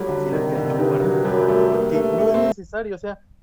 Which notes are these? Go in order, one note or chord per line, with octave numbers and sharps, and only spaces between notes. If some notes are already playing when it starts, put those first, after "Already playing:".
Already playing: F#3 G3
D3
C3 D#3
D3
C3
D3
G2 D#3
F#3
F#2 G3
A3
G2 A#3
A3
A3
C4